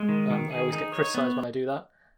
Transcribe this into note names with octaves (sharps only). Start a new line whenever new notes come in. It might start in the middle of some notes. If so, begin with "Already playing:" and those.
Already playing: G#3
D#3
D#3
G#4
D#4
C#5
B3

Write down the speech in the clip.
Um, I always get criticised when I do that.